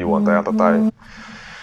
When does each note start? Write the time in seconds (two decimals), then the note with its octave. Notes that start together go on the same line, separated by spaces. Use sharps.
0.05 G#3
0.49 A3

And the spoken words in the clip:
juontajalta tai